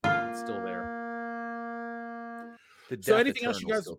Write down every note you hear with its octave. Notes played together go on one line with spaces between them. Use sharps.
A#3 F4